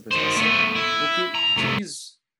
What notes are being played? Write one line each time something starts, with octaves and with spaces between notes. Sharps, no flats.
D#3 C5
A3 B3
E4
A#5
C2 A3